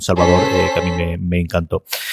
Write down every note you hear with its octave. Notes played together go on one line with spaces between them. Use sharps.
C#4 A4 C5 B6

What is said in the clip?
Salvador, eh, que a mí me, me, encantó.